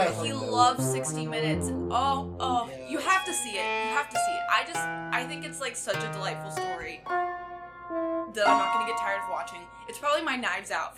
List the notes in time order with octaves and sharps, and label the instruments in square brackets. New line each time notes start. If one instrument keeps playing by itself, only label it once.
[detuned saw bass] A2
C3
D#3
F2
[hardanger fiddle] G#5
A3
[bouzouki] F5
E3
D#3
F#4
[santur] F4 C#6
[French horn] E4
[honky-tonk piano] F5 A#5 C#6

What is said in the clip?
of it. He like loves 60 Minutes. Oh, oh, Yeah, you have to funny. see it. You have to see it. I just, I think it's like such a delightful story that I'm not gonna get tired of watching. It's probably my Knives Out